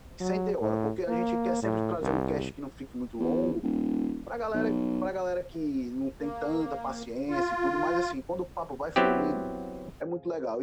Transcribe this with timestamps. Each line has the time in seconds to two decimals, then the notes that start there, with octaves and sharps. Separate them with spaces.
0.21 F#3
0.61 A2
1.08 A#3
1.62 A2
2.02 C2
3.20 E2
3.63 D#1
4.54 B1
6.21 A#3
7.29 F4
8.96 F#3 B3 C4 E4 G4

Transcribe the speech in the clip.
sem ter hora, porque a gente quer sempre trazer um cast que não fique muito longo para galera, para galera que não tem tanta paciência e tudo, mas assim, quando o papo vai fluindo, é muito legal.